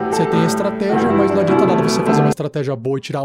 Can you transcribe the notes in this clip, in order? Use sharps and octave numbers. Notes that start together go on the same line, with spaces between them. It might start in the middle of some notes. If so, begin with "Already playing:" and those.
Already playing: A2 E3 G3 F#4 G4
A4
A2 G3
G2 E3 G3 F#4
E4
D4
C2 B2 F#3 E4
A3
B3
D3 G3 A3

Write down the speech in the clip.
Você tem a estratégia, mas não adianta nada você fazer uma estratégia boa e tirar